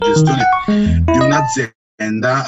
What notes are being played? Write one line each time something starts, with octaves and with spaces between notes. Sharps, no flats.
A#4
D#3
G5
F#5
C#6
G#3
E2
E4
D#5
A5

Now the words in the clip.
gestione di un'azienda,